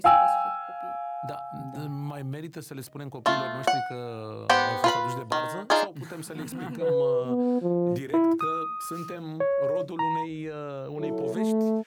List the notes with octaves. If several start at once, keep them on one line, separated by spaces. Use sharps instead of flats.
F5 G5 G#5 E6
A3 F4
F#5
B3 G4 C5 F#5 G5
F4 B4 B5
D#3
D4 D#4 F4 G#4
B4
B3
F3
E4
D#6
C#5
A#5
F#3 E4 A4
A3